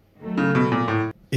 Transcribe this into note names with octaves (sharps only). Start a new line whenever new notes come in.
D#3 F#3 A3
C#3
B2
A#2
A2